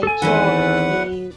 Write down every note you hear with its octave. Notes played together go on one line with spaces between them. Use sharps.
A4 G#5
E2 D#3 E3 C4 B4 F#5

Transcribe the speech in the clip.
hecho eh,